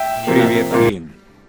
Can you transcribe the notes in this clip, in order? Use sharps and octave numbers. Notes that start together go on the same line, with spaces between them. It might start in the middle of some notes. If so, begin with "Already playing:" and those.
Already playing: E5 G5
C3 F3 A#3
A#2 F3 A#3